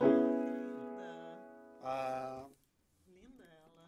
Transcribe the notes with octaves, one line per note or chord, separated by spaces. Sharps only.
B3 C#4 E4 G#4